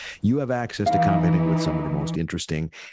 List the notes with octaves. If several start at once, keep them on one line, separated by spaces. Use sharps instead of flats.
E3 D#4 F5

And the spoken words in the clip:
you have access to commenting with some of the most interesting,